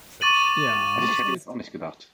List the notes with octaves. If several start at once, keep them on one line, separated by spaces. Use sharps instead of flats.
C#6 D6 A6 D#7 F#7